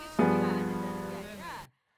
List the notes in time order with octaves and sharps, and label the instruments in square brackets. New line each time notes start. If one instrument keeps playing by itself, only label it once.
[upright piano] G2 F3 B3 G#4